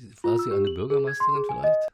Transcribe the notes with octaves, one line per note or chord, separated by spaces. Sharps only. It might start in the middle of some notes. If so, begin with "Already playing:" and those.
F4
E6
G4
F#7
G#4
G#6
C6
G#4
G#5
D#5